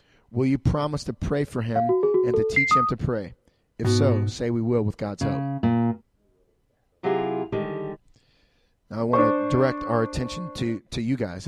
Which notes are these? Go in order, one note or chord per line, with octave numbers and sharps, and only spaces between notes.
F5
F#4
G#4
F#4
A4
C7
D#6
G#2 B2
C#3
A#2
C3 F#3 E4 F4 G4 G#4
D3 D#3 G3 G#3 G4
D4 C5 C#6